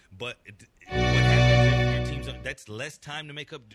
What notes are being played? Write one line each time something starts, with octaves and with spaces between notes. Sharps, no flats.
B1 F#4 D5